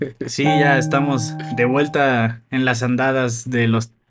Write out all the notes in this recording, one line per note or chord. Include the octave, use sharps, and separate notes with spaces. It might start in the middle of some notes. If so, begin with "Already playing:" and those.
D#3 C#5 G5